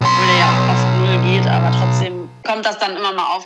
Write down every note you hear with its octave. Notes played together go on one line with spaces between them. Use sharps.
B1 C6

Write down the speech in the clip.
Obwohl der ja auch oft null geht, aber trotzdem kommt das dann immer mal auf,